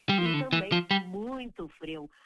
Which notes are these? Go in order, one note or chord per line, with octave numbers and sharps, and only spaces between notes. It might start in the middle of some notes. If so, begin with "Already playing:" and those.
G3
F3
E3
D3
E3
F3
G3